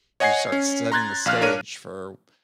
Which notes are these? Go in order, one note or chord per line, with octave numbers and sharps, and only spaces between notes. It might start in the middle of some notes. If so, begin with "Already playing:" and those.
C#5 D#5 F#5 G#5 G#6 C7
C#4
A#5 C6 F#6 G#6 A6
A#1 F5 F6 F#6
D4 A#4 C#5 D#7